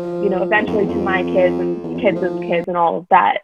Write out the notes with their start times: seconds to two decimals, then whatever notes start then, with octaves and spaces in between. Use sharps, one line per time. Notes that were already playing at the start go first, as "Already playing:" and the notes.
Already playing: F3
0.57 G#2
0.67 F2
0.78 E2
0.89 F2
1.84 E2
1.95 F2
2.05 A2
2.15 F3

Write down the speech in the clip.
you know, eventually to my kids and kids' kids and all of that.